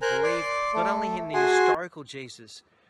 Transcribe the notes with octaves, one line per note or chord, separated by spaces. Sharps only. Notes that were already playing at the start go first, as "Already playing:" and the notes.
A#4 C5 G#5 A#5 F#6
D5 C6 D6
A3
F#4 G#4 G#5 C6